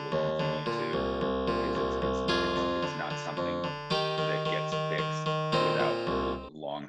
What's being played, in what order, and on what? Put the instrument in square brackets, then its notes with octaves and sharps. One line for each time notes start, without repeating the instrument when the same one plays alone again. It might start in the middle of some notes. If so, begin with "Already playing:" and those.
Already playing: [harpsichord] D3
D#2
D3
A#2
C2
C2
A#2
C2
C2
F2 F4 G#4
F2
D3
D3
F2
D3
D#3 D#4 G4
D#3
D#3
D#3
D#3
D#3
A#2 C4 D#4
A#2
C2